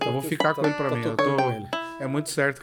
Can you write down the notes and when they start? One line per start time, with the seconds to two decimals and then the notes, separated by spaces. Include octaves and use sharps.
0.01 G#4
0.40 B5
0.64 D4
1.19 C#5
1.38 G5
1.73 E4